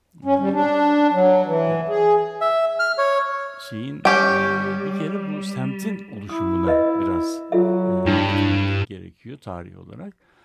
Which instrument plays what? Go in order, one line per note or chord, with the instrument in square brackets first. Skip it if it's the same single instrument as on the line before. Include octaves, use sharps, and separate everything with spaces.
[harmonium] C#4
G3
D4
F#3
E3
G#4
[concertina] E5
F6
C#5
[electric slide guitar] G3 [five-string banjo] C#4 G4 G5
[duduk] E4 [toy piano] D#6
[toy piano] B4 D#5 E5
[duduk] F#3 [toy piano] F4 A4 E5
[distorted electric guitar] G2 [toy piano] D4 E4